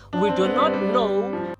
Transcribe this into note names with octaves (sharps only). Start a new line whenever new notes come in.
D4
C4
B3
G3
G3
F3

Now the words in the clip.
We do not know